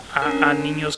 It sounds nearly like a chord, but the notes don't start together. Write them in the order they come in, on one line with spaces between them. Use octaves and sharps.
A#4 D4 C#4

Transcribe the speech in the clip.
a, niños